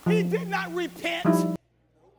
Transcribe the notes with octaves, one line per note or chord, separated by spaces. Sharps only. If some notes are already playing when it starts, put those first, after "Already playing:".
F3
F3 G3 D#4 E4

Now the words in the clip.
he did not repent